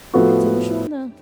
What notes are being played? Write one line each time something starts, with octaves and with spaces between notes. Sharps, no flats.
A2 F3 B3 F#4 A4